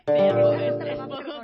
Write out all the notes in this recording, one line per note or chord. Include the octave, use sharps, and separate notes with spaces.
D3
G3
A#2